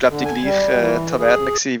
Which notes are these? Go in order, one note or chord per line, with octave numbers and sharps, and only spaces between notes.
D3
G#5
G3
E3
G#4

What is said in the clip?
glaube ich die gleiche äh, Taverne gewesen,